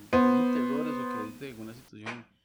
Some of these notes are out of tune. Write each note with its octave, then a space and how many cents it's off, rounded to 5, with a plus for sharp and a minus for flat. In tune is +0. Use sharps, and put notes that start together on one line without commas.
B3 +0 C5 +0